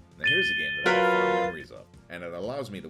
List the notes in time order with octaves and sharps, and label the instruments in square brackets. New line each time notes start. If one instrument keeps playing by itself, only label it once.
[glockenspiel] A6 D#7 G7
[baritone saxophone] F#3 [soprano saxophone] F4 [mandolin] A#4 B4 F5